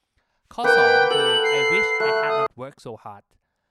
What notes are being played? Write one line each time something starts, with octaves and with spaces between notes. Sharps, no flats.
A#3 B4 F#5 G5
A4 F#7
C7
A3 F#6
D#6